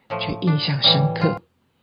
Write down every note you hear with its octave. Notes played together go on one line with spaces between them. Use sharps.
A2 F3 A3
D4
A2 E3 G3
F4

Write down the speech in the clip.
却印象深刻。